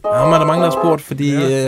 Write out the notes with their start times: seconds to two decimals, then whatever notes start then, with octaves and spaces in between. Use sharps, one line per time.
0.04 G#3 D#5
0.19 B4 A5 C6
0.33 E5
0.56 C4 G4 E5
0.77 G#4 A5